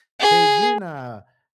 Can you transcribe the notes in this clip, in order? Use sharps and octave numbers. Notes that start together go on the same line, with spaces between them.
G#4